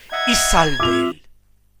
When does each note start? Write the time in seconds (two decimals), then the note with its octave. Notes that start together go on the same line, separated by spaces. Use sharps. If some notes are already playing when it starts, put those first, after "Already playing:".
0.13 D#5 E5 F#5 G#6
0.80 C4 F4 E5 D6 F7